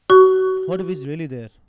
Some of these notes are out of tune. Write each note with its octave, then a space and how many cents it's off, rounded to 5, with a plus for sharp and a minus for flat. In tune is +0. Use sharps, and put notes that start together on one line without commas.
F#4 +25 C#6 +20